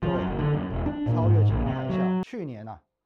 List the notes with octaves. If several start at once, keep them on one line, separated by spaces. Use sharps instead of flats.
F3
F#2
F#1
D3
F#2
E1
D4
A#2
G#2
A#1
C3
F#3